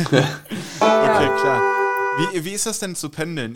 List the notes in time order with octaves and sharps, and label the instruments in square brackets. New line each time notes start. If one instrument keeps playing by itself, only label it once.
[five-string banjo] A3 A4 [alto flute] G4 [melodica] B4